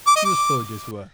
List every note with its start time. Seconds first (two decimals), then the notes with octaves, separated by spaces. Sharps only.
0.07 D6
0.16 D#5
0.25 D6